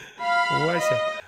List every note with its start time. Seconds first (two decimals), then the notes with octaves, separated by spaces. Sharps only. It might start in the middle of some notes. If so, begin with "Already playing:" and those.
0.21 F5 B5
0.81 D#5